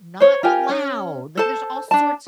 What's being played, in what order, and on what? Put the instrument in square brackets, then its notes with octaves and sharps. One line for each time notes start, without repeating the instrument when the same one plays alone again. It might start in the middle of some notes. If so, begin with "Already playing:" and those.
[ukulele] C5 C#5
F4 G4 A#4 G#5
C#4
A4 C5 A5
D4 A5